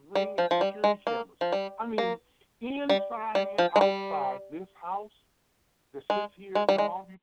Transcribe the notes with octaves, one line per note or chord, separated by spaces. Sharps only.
G3
F3
F3
G3
G#3
A#3
F3
G3
A#3
G3
G3
F3
G#3
G3
G#3
G#3
G3
G#3